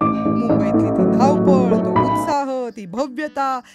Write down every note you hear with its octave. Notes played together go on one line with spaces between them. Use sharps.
A1 D6
A1
A1
A2
F#3
F#3
F#3
A3
B1 B5